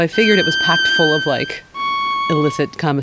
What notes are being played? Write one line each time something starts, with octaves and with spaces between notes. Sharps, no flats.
G6
C#6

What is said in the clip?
I figured it was packed full of like illicit Kama